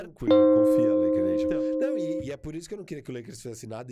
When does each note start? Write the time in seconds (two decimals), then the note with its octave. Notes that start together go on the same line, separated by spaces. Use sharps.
0.28 D#4 C5